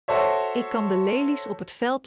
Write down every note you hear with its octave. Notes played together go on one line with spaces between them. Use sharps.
F#4 A4 C5 C#5 E5